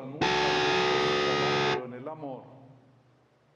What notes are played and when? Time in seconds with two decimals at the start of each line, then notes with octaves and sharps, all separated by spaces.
0.22 F#4 A4